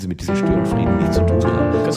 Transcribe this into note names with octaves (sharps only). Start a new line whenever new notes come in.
C3
B2 G3
E3
C3
A2
A#2 A#3
F2 G3
E2 E3
F2 A3
F3
A#2
D4
A3